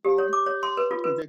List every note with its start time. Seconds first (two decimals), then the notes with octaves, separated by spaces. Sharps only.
0.05 G4
0.18 C#5
0.33 D6
0.46 C#5
0.63 C6
0.77 B4
0.91 F4
1.04 B4